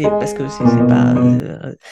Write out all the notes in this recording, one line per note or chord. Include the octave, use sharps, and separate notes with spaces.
G#3
B2
A#2
B2
B2
B2